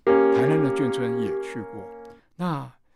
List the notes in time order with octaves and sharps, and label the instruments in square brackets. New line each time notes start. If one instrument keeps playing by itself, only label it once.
[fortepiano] A#3 C#4 [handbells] G4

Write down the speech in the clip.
台南的眷村也去过。那